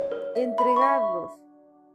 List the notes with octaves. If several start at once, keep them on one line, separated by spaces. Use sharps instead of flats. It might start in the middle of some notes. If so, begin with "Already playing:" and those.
Already playing: C#5
A#4
E5
E5 B5
C#6
E5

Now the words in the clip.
entregarlos,